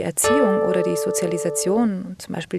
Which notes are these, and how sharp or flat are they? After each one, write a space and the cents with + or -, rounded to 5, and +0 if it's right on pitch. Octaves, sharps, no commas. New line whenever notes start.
A4 -5 D5 +0